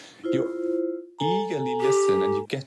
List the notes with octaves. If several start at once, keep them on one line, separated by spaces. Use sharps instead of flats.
E4 F4 C5
A4 G#5 A#5
G4